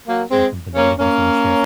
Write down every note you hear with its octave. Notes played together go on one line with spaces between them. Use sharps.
F#3 A#3
G#3 C4
A#3 C#4
A#3 C#4